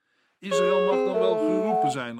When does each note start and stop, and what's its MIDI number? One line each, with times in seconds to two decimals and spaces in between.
0.51 1.07 68
0.51 0.87 73
0.92 1.12 60
1.14 1.92 57
1.14 1.33 70
1.40 1.59 63
1.68 1.89 78